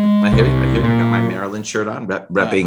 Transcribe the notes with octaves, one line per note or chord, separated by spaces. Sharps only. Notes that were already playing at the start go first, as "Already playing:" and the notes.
Already playing: G#3
C2 C3
A#2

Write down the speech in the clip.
I, I hear you. I hear you. I got my Maryland shirt on, rep, Uh, repping.